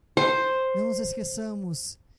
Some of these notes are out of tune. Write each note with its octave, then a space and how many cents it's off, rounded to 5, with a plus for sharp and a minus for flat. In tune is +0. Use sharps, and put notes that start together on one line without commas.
C5 +5